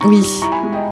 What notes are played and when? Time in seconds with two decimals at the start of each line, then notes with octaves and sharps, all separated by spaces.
0.01 D#4 A#5 C#6
0.21 G3
0.42 E4 A#5 C#6
0.52 G#5 B5
0.63 G#3
0.72 D#5 G5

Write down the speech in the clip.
Oui.